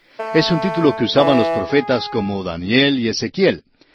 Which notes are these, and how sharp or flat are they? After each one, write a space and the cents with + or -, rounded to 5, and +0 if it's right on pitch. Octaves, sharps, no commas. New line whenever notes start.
A3 +10
E3 +5
G#4 -5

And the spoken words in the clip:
Es un título que usaban los profetas como Daniel y Ezequiel.